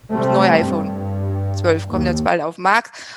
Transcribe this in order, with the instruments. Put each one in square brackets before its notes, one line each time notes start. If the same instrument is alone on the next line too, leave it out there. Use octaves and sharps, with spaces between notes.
[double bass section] C3 G3 A3 C4
G2
D#2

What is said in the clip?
das neue iPhone 12 kommt jetzt bald auf den Markt.